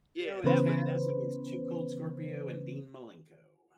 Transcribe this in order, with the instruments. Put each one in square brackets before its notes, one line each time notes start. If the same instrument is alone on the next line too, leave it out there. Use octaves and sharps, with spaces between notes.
[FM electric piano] C#3 E3 B3 C#4 B4 C5